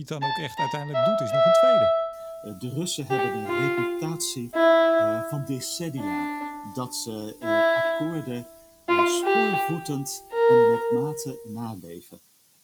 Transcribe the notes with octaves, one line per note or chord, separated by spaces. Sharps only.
A5
A#5
E5
E5
G4
F4
E4
D4
E4
F4
G4
A#4